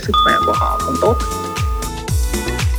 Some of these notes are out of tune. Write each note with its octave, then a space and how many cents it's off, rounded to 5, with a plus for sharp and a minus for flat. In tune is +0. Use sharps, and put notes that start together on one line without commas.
D#6 -20